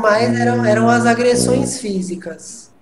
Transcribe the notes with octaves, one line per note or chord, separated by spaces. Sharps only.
A#2
B1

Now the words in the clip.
mais eram, eram as agressões físicas